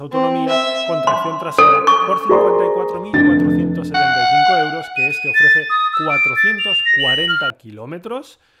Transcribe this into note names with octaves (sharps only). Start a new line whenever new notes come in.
C4
E5
C6
A4
C#6
G#4 A#4 C5 D5 A#5 C6
F1 D3 D4 A6
F#5
D#7
D#7
A6
D#6
E6
D7
A6
F7
A#6
F#7
F6